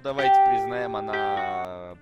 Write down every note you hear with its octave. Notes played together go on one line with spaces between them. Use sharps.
G4
G4
F#4